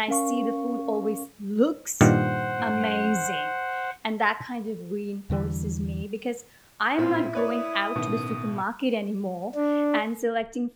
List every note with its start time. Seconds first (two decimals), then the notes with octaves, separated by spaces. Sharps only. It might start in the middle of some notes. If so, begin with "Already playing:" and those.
0.08 C#4 A#4 F5 C#6
2.01 G2 A#2 D#3 C5 F#5
5.30 E2 D3 E3 G3
6.98 A1 A#2 C4 E4 F4
7.35 B4 C#5 D5 D#6
7.95 A1 B2 D#3
9.55 D4